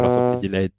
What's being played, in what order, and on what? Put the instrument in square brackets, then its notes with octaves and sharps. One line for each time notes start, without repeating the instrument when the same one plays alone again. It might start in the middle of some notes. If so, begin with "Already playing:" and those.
Already playing: [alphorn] B2